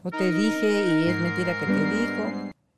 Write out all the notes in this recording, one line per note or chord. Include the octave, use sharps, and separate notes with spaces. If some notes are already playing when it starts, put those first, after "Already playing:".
D#4 A#4
G#2 C7
G3 B3 D4